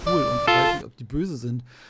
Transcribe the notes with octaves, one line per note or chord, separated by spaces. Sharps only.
D5
F4 A4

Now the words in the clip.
cool und ich weiß nicht, ob die böse sind.